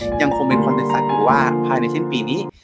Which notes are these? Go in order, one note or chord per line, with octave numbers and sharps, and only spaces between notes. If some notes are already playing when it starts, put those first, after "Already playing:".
Already playing: A#2 F3 G#3 D5
G#5
A#5
D3 G3 A#3 C6
C6
A#5
G#5
D3 F3 A#3 C6